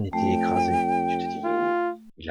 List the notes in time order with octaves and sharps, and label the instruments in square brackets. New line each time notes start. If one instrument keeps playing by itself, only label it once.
[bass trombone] F2 [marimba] A3 [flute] G5
[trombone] F4